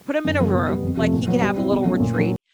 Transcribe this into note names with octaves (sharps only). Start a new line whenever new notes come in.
F#2
C#3 F#3 A#3
B2
G3 B3
F2
C3 F3 A3
A#2
F#3 B3
G3
C4 E4
B2
F#3 A3 C#4
A#2
F#3 A#3 D4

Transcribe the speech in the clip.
put him in a room, like he can have a little retreat.